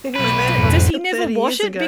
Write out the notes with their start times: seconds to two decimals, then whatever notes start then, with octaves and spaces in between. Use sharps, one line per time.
0.16 B1 B4
0.54 F2 G#2